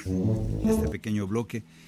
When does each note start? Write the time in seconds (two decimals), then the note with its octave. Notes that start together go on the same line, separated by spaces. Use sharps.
0.05 F#2
0.23 A2
0.37 E1
0.49 G#1
0.64 A3
0.77 D#2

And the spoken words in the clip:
este pequeño bloque